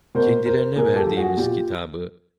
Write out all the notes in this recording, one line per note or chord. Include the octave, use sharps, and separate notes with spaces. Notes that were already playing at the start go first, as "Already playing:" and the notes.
B2 A#4 C5
A#4 C5
A#2 G#4 A#4
G4 A4
F3
F#4 G#4
A#2 F4 G4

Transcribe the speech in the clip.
Kendilerine verdiğimiz kitabı